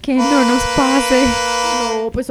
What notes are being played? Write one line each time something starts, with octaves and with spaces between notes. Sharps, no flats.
A#3 B4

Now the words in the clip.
que no nos pase. No, pues